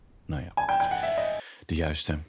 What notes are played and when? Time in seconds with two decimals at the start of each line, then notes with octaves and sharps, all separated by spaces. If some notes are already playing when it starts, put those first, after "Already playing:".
0.57 G#5
0.69 G5
0.80 G5
0.91 F#5
1.03 E5
1.17 D#5